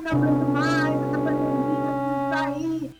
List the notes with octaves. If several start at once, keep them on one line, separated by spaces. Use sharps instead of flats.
G1 C3 C#4 D4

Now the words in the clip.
não aguento mais essa pandemia, preciso sair,